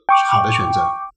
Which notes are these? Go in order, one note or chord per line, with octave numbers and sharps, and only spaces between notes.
G5 C#6 D6